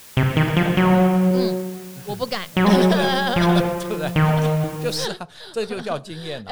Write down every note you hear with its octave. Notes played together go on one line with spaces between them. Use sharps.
C3
D#3
F3
F#3
F#3
G#3
F#3
F3
D#3